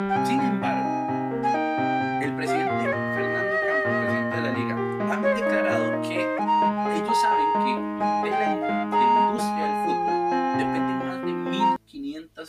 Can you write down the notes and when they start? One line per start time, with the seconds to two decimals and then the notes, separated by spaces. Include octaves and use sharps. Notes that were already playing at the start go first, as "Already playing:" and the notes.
Already playing: G3
0.09 G5
0.15 C3 G#5
0.39 G3
0.62 C3 G#5
0.85 D#4
1.08 C3
1.31 A#3
1.43 G#5
1.54 D#4 G5
1.78 C3
2.00 C3
2.23 C3
2.47 G4 F5
2.56 G5
2.67 A#2 F5
2.85 C#5
2.92 A#2 D#5
3.16 G4
3.39 G4
3.62 G4
3.85 A#2
4.07 A#2
4.31 A#2
4.54 A#2
4.77 G4
5.00 G#3
5.23 G#3 C#5
5.32 C5
5.40 C#5
5.46 D#4
5.70 A#2
5.93 D#4
6.16 D#4 C5
6.38 G#3 G#5
6.47 A#5
6.62 G#3
6.77 G#5
6.85 G#4
7.08 G#4 A#5
7.31 G#4
7.55 G#3
7.77 D#4
8.00 G#3 G#5
8.23 G#4
8.31 G5
8.46 D#4
8.61 F5
8.69 G#3
8.92 G#4 A#5
9.16 G#3
9.38 G#3 G#5
9.62 G#4
9.84 F3
10.08 F4
10.32 C4
10.54 C3
10.77 C4
11.00 C4
11.23 F3
11.46 C4
11.60 A#5